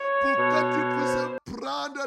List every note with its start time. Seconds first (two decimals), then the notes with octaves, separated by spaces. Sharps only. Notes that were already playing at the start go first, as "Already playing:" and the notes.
Already playing: C#5
0.38 B2
0.97 C5